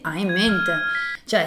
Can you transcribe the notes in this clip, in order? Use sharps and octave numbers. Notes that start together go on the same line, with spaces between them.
D#7
G#6
F6
F6
B6